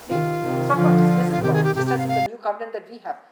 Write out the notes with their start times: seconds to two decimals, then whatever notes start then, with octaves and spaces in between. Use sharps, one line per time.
0.09 C3 D#3 F4
0.43 C3 D#3
0.76 D3 F3 F4
1.31 F4
1.42 C3 D#3 G4
1.53 G#4
1.64 G4
1.75 G#2 C3 G4
1.86 G4
1.98 F5
2.08 F5